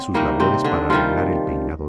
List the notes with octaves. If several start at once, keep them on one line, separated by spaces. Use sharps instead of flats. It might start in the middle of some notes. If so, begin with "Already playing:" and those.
Already playing: C4
C3 D#3 G3 A#3
C3 C4
D3 D4
C3 D#3 F3 G3 F4